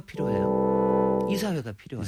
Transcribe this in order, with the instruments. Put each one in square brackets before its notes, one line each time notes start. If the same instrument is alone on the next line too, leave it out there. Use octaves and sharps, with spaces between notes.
[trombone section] C2 G3 A4 B4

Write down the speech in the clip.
필요해요? 이사회가 필요하죠.